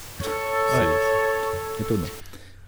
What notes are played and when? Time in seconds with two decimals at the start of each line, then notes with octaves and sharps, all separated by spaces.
0.22 A4 C#5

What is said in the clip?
C'est Ouais. c'est étonnant.